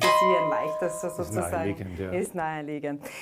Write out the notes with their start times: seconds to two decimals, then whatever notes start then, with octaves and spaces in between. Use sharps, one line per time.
0.01 D#5 B5 C6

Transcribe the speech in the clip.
für Sie ein leichtes sozusagen. Ist naheliegend. Ja. Ist naheliegend.